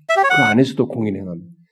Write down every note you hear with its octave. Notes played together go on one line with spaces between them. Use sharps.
E5
G4
C#5
F#5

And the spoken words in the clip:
그 안에서도 공인 행합니다.